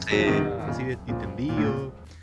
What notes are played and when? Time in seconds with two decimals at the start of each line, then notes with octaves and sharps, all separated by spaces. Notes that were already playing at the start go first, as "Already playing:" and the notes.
Already playing: F#1 F2 C#3
0.11 F#3
0.20 F3
0.27 C3 D#3
0.59 D#3
0.68 A#2 C#3
1.09 C#2 A#2 C#3 F3
1.49 A#2
1.57 A2
1.64 A#2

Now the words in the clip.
sea Sí. así de distendido.